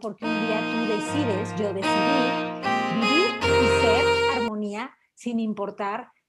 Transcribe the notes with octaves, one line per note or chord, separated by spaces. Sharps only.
A#2 F3 A#3 D#4
G#2 F3 A#3
A#2 F3 A#3 D#4
A#2 G#3 C4 G4
G#4
F2 C3 D#3 A#4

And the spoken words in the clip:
Porque un día tú decides, yo decidí vivir y ser armonía sin importar